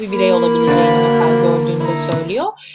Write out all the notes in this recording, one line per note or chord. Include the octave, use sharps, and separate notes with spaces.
A#3 B5
D3 D4 F#4 C5 F5
D#4 E4